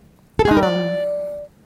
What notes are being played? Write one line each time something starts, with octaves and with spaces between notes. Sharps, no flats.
A4
G#4
D#4
A#4
D5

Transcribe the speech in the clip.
Um,